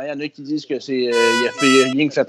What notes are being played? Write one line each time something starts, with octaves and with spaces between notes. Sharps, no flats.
B4
E5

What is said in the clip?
Il y en a qui disent que c'est euh, il a fait rien que fait